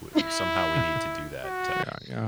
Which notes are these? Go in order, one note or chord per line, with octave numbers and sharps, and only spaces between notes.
E4
F#4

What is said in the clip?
We, we- somehow we need to do that. Uh, yeah, yeah.